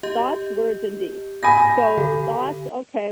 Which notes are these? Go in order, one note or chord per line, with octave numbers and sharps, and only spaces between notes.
G4 D#5 G6
G#5 B5 G6 A#6
D3 A4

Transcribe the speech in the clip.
Thoughts, words, and deeds. So thoughts, okay,